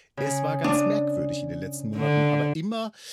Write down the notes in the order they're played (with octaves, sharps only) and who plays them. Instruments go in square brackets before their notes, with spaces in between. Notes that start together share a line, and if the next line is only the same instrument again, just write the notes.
[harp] C#3
[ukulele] D4 [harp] D#6
[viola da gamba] D3